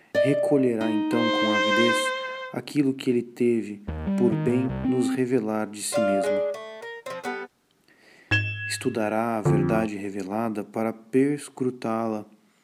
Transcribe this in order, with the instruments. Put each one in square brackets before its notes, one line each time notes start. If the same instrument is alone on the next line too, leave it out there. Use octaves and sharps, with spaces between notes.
[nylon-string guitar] D5 D#5
D#4
[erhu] C5
[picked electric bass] D#2
G3
D#3
A#2
C2
C4
[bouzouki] F4 D5 F5
G#3 D4
A3
A#4
F3 C4
G3 B3 A4
[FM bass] G#2 [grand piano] G#6 E7 G7
[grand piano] F2 [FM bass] D3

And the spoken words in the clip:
recolherá então com avidez aquilo que ele teve por bem nos revelar de si mesmo. Estudará a verdade revelada para perscrutá-la,